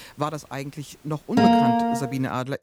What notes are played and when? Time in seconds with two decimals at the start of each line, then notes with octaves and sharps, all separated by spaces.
1.37 A#3